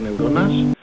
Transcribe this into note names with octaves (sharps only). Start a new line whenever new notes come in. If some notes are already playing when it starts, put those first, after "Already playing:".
D3 D4
D3 B3
B3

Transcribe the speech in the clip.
neuronas,